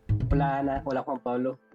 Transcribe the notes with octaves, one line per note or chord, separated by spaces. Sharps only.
G#2
C3
D#3
D#3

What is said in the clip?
Hola, Ana. Hola, Juan Pablo.